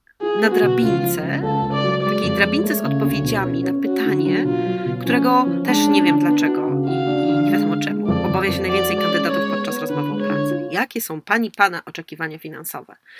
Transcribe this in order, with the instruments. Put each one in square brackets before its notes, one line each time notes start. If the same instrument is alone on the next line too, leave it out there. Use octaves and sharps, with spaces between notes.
[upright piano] F4 [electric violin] G#4
[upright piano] B3
[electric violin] F#4
[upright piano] B2
[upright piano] C#2 [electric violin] F4
[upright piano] F3
C#2
[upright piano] C#2 [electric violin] A4
[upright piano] C#2
[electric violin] D5
[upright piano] F#3
[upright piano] G#3 [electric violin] D5
[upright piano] F2
G#3
[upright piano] A3 [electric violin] C#5
[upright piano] C#3
D2
B2
C#4
C#4
[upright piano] C#4 [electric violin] F#4
[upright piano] D3
F#3
[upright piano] B2 [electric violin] F4
[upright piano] F#3
B2
[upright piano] F3 [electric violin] C#4
[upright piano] B3
F3
[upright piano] G#3 [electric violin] D4
[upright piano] C#4
D3
[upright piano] B3 [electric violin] D4
[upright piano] F#4
C#3
[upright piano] F#4 [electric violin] F5
[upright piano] D4
D3
G#3
D3
G#3
[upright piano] F2 [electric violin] D5
[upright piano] F2
F2
[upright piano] F#4 [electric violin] D5
[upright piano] G#3
[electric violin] D5
[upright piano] C#4
[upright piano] G#3 [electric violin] C#5
[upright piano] B3
B3
[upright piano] D3 [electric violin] B4
[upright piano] G#3
[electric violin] C#5
[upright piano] D3
F4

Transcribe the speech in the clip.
na drabince, takiej drabince z odpowiedziami na pytanie, którego też nie wiem dlaczego i, i, nie wiadomo czemu, obawia się najwięcej kandydatów podczas rozmowy o pracę. Jakie są pani, pana oczekiwania finansowe?